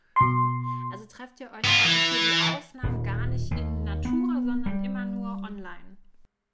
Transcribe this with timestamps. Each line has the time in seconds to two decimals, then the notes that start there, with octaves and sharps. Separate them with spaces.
0.16 B2 C6
1.64 B3 F4
1.85 E3
2.83 D#1
3.51 D#2
4.05 B3
4.66 G3